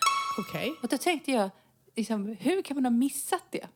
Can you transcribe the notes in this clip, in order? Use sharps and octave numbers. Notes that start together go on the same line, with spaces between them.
C#6 E6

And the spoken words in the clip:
Okej. Och då tänkte jag, liksom, hur kan man ha missat det?